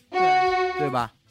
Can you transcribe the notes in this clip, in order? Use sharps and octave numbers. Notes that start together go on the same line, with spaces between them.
F#4